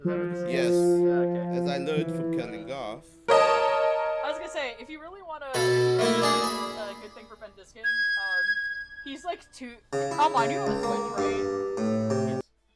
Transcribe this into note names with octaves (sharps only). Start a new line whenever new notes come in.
F3
E3
A#4 C#5 D#5 A5
B2 A4 B5
A3 A#3 E4
D4 G#4
B5
G#6
C#3
E4
C#3
C#2
A#3
G2
A2
C3